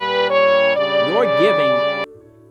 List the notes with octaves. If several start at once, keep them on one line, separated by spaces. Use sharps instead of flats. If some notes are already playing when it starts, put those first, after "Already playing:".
Already playing: A#2 G3 B4
C#5
C#3 G3 D5
D5
C#3 G3